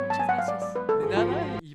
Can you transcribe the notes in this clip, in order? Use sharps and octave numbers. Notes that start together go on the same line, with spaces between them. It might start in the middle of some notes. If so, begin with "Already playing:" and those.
Already playing: G#2 F#3 B3 C#5
A5
G#5
F#5
F5
D5
D5
B4
A4
G#1 G#2 F3 G#4
F4
F#4